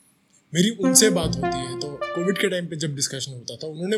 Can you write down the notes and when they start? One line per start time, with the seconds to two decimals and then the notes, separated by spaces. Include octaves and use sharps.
0.83 C4
1.23 A#1
1.43 F4
2.01 D5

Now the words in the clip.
मेरी उनसे बात होती है। तो कोविड के टाइम पे जब डिस्कशन होता था, उन्होंने